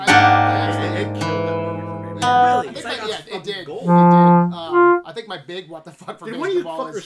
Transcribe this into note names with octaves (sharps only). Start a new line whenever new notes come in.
G#2 A#3 D4 G4 F#5
E3
B3
F3
F4